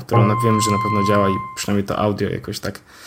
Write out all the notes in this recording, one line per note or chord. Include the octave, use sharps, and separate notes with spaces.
A#2 C6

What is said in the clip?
którą wiem, że na pewno działa i przynajmniej to audio jakoś tak.